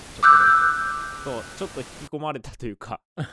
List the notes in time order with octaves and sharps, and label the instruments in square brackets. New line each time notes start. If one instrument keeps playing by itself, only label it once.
[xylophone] D6 E6 F#6 G6